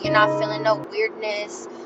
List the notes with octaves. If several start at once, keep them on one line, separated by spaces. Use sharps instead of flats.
C#3 D#4 E4 D#5